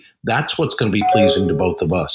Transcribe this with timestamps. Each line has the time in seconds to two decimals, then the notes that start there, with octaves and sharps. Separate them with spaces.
1.01 F#5
1.12 C#5
1.23 G#4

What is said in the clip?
that's what's going to be pleasing to both of us.